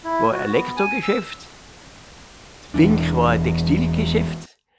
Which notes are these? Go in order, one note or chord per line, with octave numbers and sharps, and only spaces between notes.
E4
F#4
B3
G#5
E6
E1 E2 E3 D4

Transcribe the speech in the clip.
war ein Elektrogeschäft. Fink war ein Textilgeschäft,